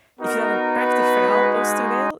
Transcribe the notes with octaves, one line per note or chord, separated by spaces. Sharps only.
B3 D#4 F#4 A#4
B4
G#3 D#4 F#4